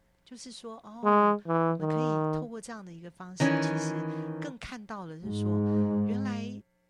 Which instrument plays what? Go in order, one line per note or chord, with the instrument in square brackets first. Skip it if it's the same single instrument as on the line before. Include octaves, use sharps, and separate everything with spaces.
[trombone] G#3
E3
D#3
[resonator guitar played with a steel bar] D#3 E3 C#4
[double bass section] G#2